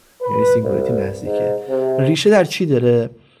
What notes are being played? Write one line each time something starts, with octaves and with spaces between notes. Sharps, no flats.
B4
C2
G#2
C3